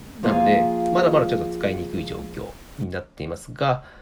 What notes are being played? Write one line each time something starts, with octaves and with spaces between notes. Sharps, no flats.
F3 A#3 F4 G#4 F5